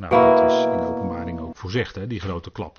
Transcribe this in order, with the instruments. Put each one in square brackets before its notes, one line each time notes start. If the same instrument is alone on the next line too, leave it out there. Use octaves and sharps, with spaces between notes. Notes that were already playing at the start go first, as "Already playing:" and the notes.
[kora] B2 A#3 E4